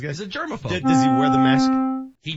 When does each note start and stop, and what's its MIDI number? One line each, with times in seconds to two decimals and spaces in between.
0.83 2.04 60